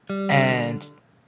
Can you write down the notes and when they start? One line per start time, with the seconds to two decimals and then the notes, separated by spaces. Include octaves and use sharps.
0.10 G3
0.36 D3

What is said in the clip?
and